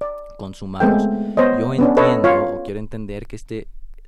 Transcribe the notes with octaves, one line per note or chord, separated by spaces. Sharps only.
D5
G#3 A3 B3 C4 A4 G5
B3 C5 C#5 D#5
B3 C#4 D4
A4 B4 C#5 D#5 A5
F4 C#5 F5